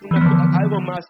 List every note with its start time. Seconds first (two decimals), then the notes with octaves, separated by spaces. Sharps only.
0.11 E3
0.16 B3
0.21 F3
0.26 D3